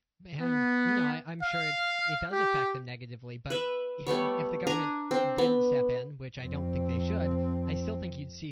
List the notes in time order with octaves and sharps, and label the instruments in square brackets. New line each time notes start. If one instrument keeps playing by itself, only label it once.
[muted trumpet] B3
F5
G4
[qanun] B4 E5
G3 A3 B3 C#5
D4 G#5 A#5
C4
B3
[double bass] F2 C4